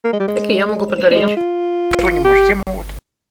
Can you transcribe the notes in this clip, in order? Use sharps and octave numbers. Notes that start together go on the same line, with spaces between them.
A#3
G#3
G3
G#3
G#3
F4
G4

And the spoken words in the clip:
так и я могу подарить. Кто не может, все могут.